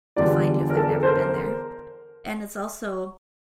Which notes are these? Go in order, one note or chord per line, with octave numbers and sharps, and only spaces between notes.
E2 D3 G3 D4 F4 D5
A#4
A4
C5
A#4